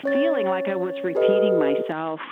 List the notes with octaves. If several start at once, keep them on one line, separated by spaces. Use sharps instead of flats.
C#4 C#5 A6
G4 A4 B4 D#5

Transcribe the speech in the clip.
feeling like I was repeating myself.